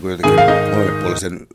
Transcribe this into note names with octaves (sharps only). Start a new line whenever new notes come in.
G#2 D#3 G#4 G#5
F5
D#4 D#5